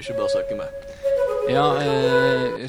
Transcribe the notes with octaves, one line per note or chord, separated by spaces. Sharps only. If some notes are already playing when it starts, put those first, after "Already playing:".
C#5
C#5
B4
G#4
G#4
B4
G#4
F#4
A4
B4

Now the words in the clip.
ikke bør søke med. Ja, eh,